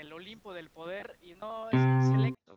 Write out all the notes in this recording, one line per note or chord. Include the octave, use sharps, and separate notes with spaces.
C3